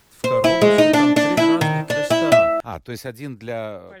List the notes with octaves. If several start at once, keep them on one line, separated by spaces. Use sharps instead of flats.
C5
E4
G#3
D#4
D4
D4
E4
D#3
D4
E4
E5